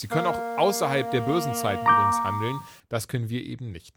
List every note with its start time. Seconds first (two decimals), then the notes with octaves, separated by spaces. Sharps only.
0.11 A#3
1.86 A#5 D6 G6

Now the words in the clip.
Die können auch außerhalb der Börsenzeiten übrigens handeln. Das können wir eben nicht.